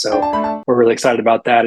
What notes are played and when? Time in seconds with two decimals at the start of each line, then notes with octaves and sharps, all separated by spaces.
0.12 D4 G5
0.22 A5
0.33 A3 B5
0.44 A5